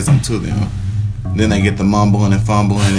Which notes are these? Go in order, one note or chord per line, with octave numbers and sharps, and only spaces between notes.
G#2
G2
F#2
G#2
G2
F#2
F#2
F2
G2
A2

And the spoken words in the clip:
something to them. Then they get the mumbling and fumbling